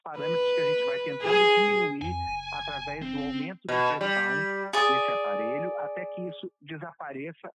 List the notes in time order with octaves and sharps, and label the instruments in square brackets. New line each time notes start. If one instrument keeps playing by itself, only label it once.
[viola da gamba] B4
G#4
[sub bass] F2 [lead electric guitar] G#5
[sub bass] F#1
[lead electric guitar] C4
[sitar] B2
G3
[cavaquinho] G#4 D5